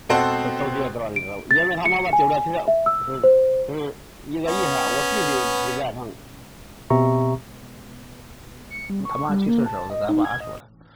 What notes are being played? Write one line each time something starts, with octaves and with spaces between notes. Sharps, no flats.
B2 C4 A4 C5 F#5 C6
D7
A6
C#7
G#5
E5
E6
C5
B3 C#4
B2 C4 G4 E5 A#5 C#6
C#7
G3
C#6
G3
A#3
A5
D#5
D#4
G#6
D#5